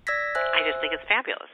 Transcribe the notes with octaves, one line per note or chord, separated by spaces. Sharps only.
D5 E6 G#6 A#6 B6
C5 E5 G#5 E6 F#6